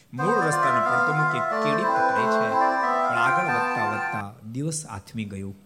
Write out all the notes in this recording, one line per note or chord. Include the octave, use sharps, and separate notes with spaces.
B3 C5
D5
F4
E5
B3 F5
F5
F4
E5
A3 D5
C5
C4 E4
B4
A3 C5
C5
C4 E4
D5
B3 E5
F5
F4
G5
B3 A5
A5
F4
G5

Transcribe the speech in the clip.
મૂળ રસ્તાને પડતો મૂકી કેડી પકડે છે. પણ આગળ વધતા વધતા દિવસ આથમી ગયું.